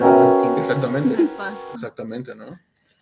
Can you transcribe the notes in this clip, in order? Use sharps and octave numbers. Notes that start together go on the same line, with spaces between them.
C#4 F#4 A#4 B4 E5 G5